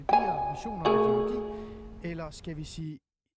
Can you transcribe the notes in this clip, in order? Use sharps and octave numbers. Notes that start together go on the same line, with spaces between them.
G5 G#5
A3 G#4 A#4